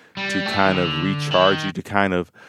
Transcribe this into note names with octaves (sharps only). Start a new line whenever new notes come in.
G3
A3
G3
D#3
D3
D#3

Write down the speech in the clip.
to kind of recharge you, to kind of